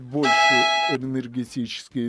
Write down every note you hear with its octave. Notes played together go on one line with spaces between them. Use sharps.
E5 G#5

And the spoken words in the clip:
больше энергетические